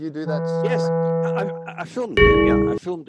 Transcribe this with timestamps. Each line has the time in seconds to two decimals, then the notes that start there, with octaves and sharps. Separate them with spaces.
0.24 E3
2.17 C2 B2 D3 G#4